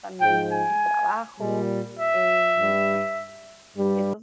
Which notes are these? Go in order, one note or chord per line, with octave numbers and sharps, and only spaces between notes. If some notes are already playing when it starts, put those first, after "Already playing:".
G#2 F3 G#3 G5
G#5
A#2 G3
E5
G2 G3
G2 G3